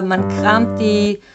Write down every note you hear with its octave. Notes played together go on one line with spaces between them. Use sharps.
G2
D4